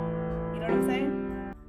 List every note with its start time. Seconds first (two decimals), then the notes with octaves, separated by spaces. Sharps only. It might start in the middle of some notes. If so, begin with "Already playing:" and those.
Already playing: A1 A2 E3 F3
0.69 C3 F3 G3 C4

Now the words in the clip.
You know what I'm saying?